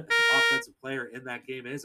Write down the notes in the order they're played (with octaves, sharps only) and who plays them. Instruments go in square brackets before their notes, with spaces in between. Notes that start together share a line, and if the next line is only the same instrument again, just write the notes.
[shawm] A#4